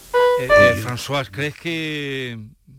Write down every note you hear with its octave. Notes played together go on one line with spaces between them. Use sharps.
B4
D5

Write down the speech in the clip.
Eh, eh, François, ¿crees que